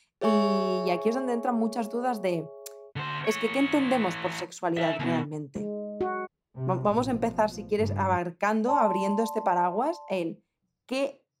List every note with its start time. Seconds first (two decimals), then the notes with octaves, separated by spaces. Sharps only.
0.21 G#4 C#5 E5 G#5 C#6
2.96 D3 C5
3.25 E3 C#5
4.77 A#4 E5
5.00 D#2 B2
5.56 G#3
6.01 F#4
6.56 C3
6.87 A1 B2 F3
7.75 G2 C#3
8.67 D5 A5 C6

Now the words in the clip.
y, aquí es donde entran muchas dudas de, es que, ¿qué entendemos por sexualidad realmente? Vamos a empezar, si quieres, abarcando, abriendo este paraguas en qué